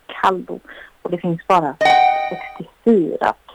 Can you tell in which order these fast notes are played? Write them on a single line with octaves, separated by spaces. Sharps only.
D#5 F#5 G5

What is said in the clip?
Kahlo. Och det finns bara 64